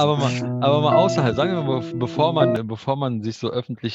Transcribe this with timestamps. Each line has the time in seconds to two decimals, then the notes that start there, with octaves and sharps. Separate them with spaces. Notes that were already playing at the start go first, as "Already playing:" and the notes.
0.17 B2
0.41 B2
0.67 B2
0.91 F3 E5
1.16 F3
1.41 A#2
1.66 E3
1.91 E3
2.16 C3
2.40 F3 D#5